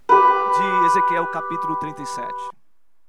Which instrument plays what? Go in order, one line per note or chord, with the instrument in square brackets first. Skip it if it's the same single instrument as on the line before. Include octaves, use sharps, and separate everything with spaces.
[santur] G4 B4